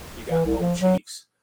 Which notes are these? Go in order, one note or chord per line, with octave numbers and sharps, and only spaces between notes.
E3
C2
F3
F#3